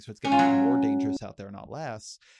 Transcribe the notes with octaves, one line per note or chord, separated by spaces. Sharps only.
C#4
F4
F#3